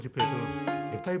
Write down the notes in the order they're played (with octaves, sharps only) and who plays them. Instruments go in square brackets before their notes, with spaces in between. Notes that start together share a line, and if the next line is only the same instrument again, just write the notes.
[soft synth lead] D3 [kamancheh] C#4 G#4 [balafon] A5
[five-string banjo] F4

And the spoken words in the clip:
집회에서는 넥타이